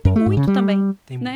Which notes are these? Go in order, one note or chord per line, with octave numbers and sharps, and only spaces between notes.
F#2
A3
G#2
C#3
G3